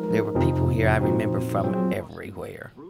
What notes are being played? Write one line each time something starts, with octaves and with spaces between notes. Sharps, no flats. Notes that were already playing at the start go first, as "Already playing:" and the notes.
Already playing: F3 G#3 D#4 A#4
F2 C3 F3 C4 D#4
A#2 F3 C4 D#4 F#4
F#3 C4 F4 G#4